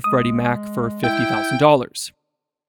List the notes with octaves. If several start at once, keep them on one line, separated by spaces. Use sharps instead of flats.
G#3 D#6
E4 G5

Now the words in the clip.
Freddie Mac for $50,000.